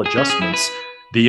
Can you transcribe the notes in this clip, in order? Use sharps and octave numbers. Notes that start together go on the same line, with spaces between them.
G#4
C#4
G#4
E4
B4